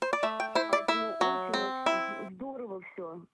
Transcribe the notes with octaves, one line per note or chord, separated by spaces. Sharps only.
C5
D5
A3 E5
G5
E4 C5
D5
E4 E5
F#3
C4
E4